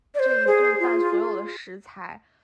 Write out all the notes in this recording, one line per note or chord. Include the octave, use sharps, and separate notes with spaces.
D5
C5
G#4
F4